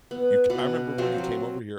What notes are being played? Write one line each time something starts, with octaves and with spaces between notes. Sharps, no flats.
B3
B2 B3 D5
F3 F#3 C4 F4
F#3